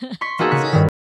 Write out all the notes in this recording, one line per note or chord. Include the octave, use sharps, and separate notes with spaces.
C6 C#6 B6
A#3 D#4 F#4 G#4 A4
C#3 C#6 F#6 B6
G2 D#3